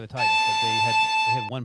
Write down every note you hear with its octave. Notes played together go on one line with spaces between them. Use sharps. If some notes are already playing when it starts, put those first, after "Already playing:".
A5